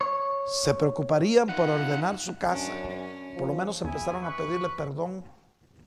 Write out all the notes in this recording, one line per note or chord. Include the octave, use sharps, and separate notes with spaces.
C#5
D#4 F4 F#5
F#2 C#4 D4
C#4
F3
E2 E4 G#4 G#5
B4 C#6